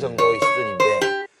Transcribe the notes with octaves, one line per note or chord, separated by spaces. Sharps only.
C#5
C#5
C5
G4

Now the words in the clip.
정도의 수준인데